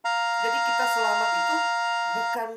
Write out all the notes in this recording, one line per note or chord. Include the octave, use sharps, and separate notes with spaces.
F5 A#5